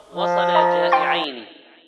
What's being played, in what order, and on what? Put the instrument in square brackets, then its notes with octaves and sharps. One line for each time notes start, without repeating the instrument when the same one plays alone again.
[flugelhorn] F3
[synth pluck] D#5 A#5
G5 C6 A6